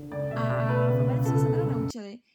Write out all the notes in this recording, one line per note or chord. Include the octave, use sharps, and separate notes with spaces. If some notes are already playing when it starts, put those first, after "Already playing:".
Already playing: D3
C#2 D5
B2 E5
B2 D5
B2 B4
C#2
C#3
C#2 A4
C#3
F#2